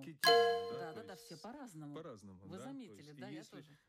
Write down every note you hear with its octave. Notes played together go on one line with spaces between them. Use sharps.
A#4 F5 C6 G#6